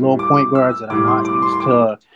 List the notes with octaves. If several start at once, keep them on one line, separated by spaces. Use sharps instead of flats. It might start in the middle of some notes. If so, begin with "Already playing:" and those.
Already playing: A2 G3
D6
E6
A2 G3 D6
C6
D6
C6
C6
D6